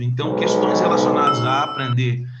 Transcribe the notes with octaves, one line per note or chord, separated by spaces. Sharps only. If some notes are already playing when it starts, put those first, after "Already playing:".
B1 G#2 B2
E6